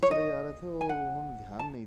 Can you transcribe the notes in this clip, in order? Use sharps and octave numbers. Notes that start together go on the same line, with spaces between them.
C#5
D#5
G#5
F#5
A5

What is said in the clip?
चले जा रहे थे और उन्होंने ध्यान नहीं